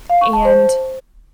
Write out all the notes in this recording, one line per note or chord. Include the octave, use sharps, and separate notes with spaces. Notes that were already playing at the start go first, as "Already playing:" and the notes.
F5
C#6
A5
C5